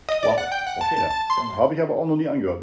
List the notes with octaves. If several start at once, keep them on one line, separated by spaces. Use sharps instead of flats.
D#5
D5
F#5
G5
F#5
A5
A5
A5
C6